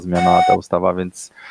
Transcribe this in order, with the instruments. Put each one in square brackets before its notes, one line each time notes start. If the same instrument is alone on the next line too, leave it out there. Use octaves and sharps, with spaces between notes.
[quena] F#5